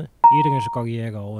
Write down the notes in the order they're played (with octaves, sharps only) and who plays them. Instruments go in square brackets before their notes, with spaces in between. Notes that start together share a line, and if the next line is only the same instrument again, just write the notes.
[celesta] A#5